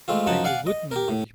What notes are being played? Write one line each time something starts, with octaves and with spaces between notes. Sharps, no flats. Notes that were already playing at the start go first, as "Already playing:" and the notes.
G#3 A3 C4 F4
F#2 F3 D#4 F#5 A5
D5 F5 F#5 G#5 D6
D#5
G4 A#4
A2